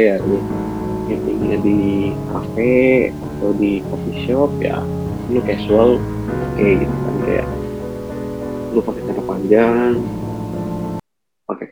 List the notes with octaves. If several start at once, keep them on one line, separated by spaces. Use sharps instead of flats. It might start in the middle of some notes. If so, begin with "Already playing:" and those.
A1 G#2 F#3 A3
A1 G#2 F#3 A3
A1 G#2 F#3 A3
A1 G#2 F#3 A3
G#1 F#2 C#3
G#1 F#2 C#3
G#1 F#2 C#3
G#1 F#2 C#3
D2 D3 F#3
D2 D3 F#3
D2 D3 F#3
D2 D3 F#3
F2 C#3 G#3 C#4
F2 C#3 G#3 C#4
F2 C#3 G#3 C#4
F2 C#3 G#3 C#4
A1 G#2 G#3
A1 G#2 G#3
A1 G#2 G#3
A1 G#2 G#3
C#2 B2 F#3 B3 F4
C#2 B2 F#3 B3 F4
C#2 B2 F#3 B3 F4
C#2 B2 F#3 B3 F4
B2 G#3 B3 D4
B2 G#3 B3 D4
B2 G#3 B3 D4
B2 G#3 B3 D4
B2 F#3 B3
B2 F#3 B3
B2 F#3 B3
B2 F#3 B3
A1 G#2 F3 A3 D4
A1 G#2 F3 A3 D4
A1 G#2 F3 A3 D4
A3 D4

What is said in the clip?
ya lu meetingnya di cafe atau di coffee shop ya lu casual oke okay, gitu kan kayak lu pakai celana panjang pakai